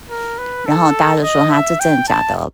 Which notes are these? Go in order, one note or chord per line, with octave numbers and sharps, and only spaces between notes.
A#4
B4
A4
D#5
E5
G5
A5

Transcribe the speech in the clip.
然后大家就说它这真的假的？